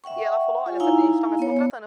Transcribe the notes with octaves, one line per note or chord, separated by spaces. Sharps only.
E5 F#5 G5 C#6
F4 C#5 G#5
D#4 E4 F5 G#5 A#5
B3 C#5